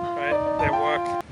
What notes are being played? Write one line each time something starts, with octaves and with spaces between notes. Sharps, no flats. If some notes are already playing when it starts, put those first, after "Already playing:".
Already playing: F4
D#4 D5
D5
A5
F4 G5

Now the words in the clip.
right? Their work